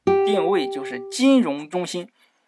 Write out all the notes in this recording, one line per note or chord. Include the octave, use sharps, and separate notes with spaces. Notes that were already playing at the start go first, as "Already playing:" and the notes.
G4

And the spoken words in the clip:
定位就是金融中心，